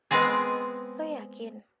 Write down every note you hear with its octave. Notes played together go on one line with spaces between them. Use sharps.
G#3 B3 C4 G#4